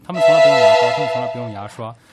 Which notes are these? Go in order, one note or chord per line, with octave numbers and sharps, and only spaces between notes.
B4 E5 F5 A5